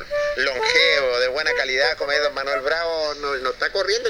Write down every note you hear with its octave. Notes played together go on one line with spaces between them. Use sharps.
D5
A4
B4
C#5
B4
B4
C#5
C#5
D5
E5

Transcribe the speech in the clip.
longevo, de buena calidad, como es don Manuel Bravo, ¿no, no está corriendo?